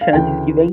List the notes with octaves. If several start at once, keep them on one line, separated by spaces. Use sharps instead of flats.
F5
D2 C#3 E3 G5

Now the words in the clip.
chances que vem